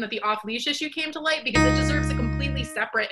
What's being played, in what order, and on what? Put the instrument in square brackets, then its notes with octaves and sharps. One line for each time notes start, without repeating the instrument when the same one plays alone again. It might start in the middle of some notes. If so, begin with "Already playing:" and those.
[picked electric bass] C#2 [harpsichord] D#4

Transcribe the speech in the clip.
that the off leash issue came to light because it deserves a completely separate